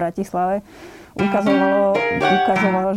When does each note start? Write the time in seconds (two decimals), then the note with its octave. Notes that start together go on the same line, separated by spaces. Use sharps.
1.19 G3
1.46 C#4 G4
1.94 G#4 A#4 F5
2.20 G4 C#5 F5 F#5
2.56 A2 F#3